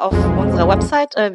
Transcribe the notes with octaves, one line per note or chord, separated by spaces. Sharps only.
B1 F2 G#3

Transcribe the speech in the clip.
auf unserer Website äh,